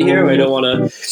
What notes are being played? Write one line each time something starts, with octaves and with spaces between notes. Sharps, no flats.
C#3 F3 C#4 G#4 A#4
B2 D#3 F#3 B3 D4 G4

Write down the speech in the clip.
here. I don't want to,